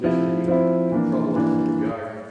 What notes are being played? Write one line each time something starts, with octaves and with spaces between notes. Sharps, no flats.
F3 C4 E4
F3 C4 E4
E3 A#3 D4
E3 A#3 D4